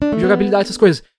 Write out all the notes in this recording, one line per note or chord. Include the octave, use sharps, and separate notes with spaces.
D4
A3
B3